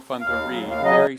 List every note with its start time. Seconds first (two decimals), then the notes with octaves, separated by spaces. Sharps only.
0.21 D#2 F5
0.39 C#3 F#3
0.59 D#2
0.71 F5
0.77 C#3 F#3
0.85 D#5